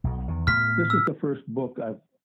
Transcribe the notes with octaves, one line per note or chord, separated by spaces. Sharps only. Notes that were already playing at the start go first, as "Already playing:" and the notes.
B1 B2
E2 D#3
A2 A3 B3 F6 B6
E6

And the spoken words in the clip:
this is the first book I've